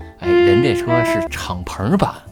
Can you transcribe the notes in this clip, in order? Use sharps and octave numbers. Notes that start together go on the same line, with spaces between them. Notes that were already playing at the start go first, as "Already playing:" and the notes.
F4
E4